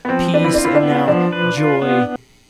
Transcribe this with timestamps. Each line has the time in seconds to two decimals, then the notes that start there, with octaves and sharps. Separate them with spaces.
0.05 B3
0.09 F3 C4
0.34 D4 B4
0.44 E4
0.54 D4 F4
0.65 E4
0.75 D4
0.83 B3
1.08 F3 D4
1.32 B4
1.57 F4
1.82 B3